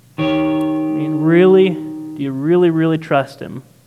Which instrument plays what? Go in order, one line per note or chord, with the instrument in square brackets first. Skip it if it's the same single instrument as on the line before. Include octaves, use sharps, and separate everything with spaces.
[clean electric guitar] D#3 G4 C#5